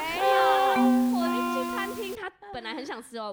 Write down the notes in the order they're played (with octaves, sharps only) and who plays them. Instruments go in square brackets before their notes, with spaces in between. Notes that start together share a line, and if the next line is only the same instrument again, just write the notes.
[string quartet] G4 C5
[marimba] B3
[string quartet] F4